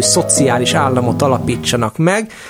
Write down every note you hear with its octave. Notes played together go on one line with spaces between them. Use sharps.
G#2 B4 D#5
C#5 E5
E3 B3 B4 D#5
B4 D#5
G#2 G#4
E3 B3
D#2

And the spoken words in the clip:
szociális államot alapítsanak meg.